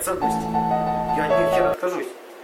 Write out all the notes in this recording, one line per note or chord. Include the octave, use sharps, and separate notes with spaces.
E3 A3 C#4 F#5 A5
F#5 A5
D#5 F#5
F#5 A5
F#5 A5
C#5 E5
D#5 F#5